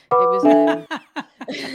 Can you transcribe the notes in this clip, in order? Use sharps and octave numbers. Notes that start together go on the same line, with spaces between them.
B4 F#5 B5 D6
D4 A4 E5 G#5